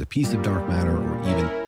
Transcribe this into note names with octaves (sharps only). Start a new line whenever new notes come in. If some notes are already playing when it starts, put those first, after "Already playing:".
A#2 G3
C#4 E4 A#4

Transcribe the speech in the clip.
a piece of dark matter, or even